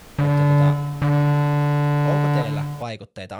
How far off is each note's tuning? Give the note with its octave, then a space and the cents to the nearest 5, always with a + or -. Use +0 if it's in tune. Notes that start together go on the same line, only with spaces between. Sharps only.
D3 -25
D3 -10